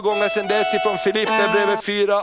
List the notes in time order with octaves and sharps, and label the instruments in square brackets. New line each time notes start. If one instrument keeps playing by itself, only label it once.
[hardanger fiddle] E5
E5 F#5
A3 A4